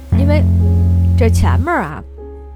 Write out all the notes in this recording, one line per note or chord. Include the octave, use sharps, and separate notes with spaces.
F2 A3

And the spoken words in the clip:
因为这前面啊。